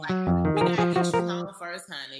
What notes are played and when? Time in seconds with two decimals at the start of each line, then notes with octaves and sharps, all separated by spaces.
0.09 F#3
0.27 F2
0.45 D#3
0.57 G#4
0.61 F3 A#4
0.78 F3 G#4
0.96 F3 F#4
1.14 F3 A#4